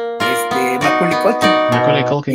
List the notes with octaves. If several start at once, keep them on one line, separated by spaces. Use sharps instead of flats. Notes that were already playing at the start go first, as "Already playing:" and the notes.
Already playing: A#3
F4 A#4 D5
B3
D#4 F#4 D5
B3
D#4 F#4 D5
B2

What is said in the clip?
este Macaulay Culkin. Macaulay Culkin.